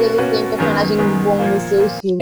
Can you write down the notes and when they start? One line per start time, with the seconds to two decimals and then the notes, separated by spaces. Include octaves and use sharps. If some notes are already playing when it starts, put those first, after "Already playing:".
Already playing: B2 A#3 C#4 F#4 B4
0.18 B2 A#3 C#4 F#4 B4
0.58 F#2 D#3 G#3 B3
0.98 F#2 D#3 G#3 B3
1.39 A#2 F3 A#3 F4
1.78 A#2 F3 A#3 F4